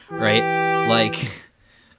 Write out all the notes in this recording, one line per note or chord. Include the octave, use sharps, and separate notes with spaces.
E3 G4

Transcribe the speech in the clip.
Right? Like